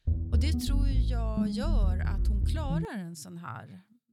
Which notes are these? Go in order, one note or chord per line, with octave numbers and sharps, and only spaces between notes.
E2
D#2
B3
F#1
A1
G#3
F1
D#2
D#1
A#1
D#1
E3